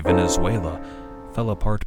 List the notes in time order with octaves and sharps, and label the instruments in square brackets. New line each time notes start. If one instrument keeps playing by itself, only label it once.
[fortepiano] C4 C#4 D#4 F4 A4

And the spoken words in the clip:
Venezuela fell apart